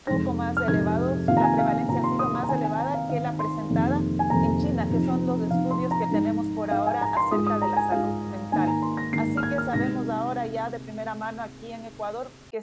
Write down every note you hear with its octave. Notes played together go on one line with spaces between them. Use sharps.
F2 C3 G#3 D#4 A#6
F6
F2 C3 G#3 D#4 G#6
C3 D#3 A#3 F4 F5
A#5
G#5
F5
G#5
C3 D#3 A#3 F4 A#5
C6
D#6
C6
A#5
D#3 C4 D#4 G#5
G#5
A#5
F5
D#3 C4 D#4 F5
C6
F2 C3 D#3 A#3
G#5
F2 C3 D#3 A#3 A#5
C3 F3 C4 D#4
C3 F3 C4 D#4 F5
C6
A#5
G#2 G#3 D#4
G#2 G#3 D#4 F5
G#5
A#5
C6
G#2 G#3 F4 D#6
D#6
A#5
G#5
G#2 G#3 F4 F5
G#2 D#3 A#3 D#4 G#5
A#5
C6
A#6
G#2 D#3 A#3 D#4 C7
F6
G#6
F6
C3 G#3 D#4 A#6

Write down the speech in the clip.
poco más elevados, la prevalencia ha sido más elevada que la presentada en China, que son los estudios que tenemos por ahora acerca de la salud mental. Así que sabemos ahora ya de primera mano aquí en Ecuador que